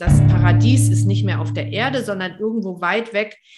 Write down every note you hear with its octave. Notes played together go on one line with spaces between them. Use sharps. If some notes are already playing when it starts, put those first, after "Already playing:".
A2 D3